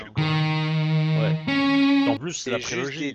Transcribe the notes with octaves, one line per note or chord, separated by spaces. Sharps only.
D#3
C#4